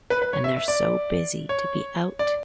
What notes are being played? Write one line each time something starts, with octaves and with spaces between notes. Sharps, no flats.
B4
B4
C#5
E5
E5
D5
C#5
D5